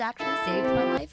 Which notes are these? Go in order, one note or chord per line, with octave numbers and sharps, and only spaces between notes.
E4 A4
C4
G4
F3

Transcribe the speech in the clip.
actually saved my life